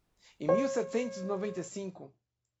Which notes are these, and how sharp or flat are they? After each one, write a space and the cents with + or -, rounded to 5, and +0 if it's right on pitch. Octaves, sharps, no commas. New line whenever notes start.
C#5 -40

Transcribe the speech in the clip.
em 1795,